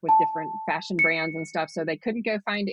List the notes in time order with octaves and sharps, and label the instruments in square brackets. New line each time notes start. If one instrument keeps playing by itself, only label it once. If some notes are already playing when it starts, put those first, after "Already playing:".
[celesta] A5
C#7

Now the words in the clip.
with different fashion brands and stuff. So they couldn't go find